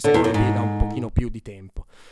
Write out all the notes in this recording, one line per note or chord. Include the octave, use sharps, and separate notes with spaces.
D3
E2
F#2
G#2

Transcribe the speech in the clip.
seguono l'NBA da un pochino più di tempo.